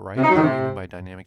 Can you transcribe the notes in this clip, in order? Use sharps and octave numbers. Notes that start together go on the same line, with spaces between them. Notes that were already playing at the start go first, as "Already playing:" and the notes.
C3
D#4
F#3
D#3
C3